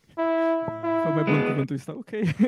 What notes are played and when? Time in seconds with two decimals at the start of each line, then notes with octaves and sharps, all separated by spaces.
0.18 E4
0.84 E4
1.27 G#3 B3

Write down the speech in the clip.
Fă mai bun cuvântul ăsta, ok.